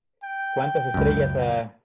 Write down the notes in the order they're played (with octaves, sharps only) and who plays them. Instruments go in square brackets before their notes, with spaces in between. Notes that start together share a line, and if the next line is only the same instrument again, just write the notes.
[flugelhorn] G5
[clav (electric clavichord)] C#2 F#2